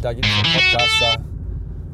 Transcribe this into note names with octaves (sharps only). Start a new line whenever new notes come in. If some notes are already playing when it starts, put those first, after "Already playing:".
G#2
E3
F#4
A4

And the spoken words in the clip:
Da gibt es so einen Podcaster